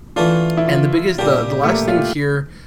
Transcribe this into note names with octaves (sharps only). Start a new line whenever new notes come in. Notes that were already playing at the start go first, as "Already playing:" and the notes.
E3 A3 D4 F4
E4
F4
A#2 G3 D4 G4
A3
A#3
F4